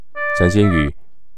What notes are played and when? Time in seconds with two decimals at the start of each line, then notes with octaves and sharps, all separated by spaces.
0.16 D5
0.62 E5
0.71 D5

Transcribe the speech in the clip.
曾经与